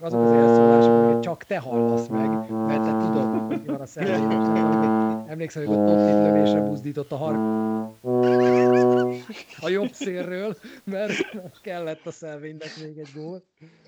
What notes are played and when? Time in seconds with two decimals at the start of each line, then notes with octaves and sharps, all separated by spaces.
0.11 A#2
1.70 A#2
2.10 A2
2.50 A2
4.08 A2
5.68 G#2
7.26 A2
8.06 B2